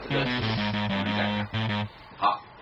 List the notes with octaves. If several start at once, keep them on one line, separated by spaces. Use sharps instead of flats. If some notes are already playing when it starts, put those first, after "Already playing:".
C#3
B2
A2
G#2
G#2
G2
G#2
A2
G#2